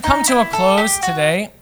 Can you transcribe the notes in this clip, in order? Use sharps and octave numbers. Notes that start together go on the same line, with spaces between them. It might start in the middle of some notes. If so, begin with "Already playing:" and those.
D#4
E4
A4
G4
F#4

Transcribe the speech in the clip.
come to a close today,